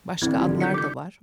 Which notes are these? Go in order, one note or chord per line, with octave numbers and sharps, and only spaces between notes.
A1 D3 C4 E4 G#6
D3 D#3 G3 F4
G6 B6 C#7
D6 G6